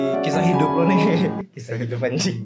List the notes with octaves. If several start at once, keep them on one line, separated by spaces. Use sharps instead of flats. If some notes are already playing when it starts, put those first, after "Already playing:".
Already playing: F#3 C#4 C#5 E5
G#3 D5 F#5
F#2 F#5 A5
C#3 G#5 B5
C#4
G#5 B5
G#3
A2